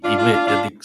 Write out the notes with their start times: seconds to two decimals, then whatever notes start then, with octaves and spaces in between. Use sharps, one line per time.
0.03 D4 F4
0.17 D4 F4
0.32 D4 F4
0.47 D4 F4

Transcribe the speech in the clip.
I bé, ja et dic,